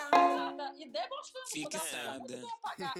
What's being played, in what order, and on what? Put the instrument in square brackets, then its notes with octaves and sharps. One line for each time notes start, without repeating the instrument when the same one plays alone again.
[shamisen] C#4 F4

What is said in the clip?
dela fixada e debochando? Ela Fixada. ela muito bem apagar.